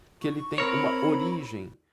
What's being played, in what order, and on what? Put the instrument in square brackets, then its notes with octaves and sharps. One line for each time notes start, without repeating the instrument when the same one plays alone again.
[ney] C#6
[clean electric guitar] C4 A#4 C#5 [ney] B5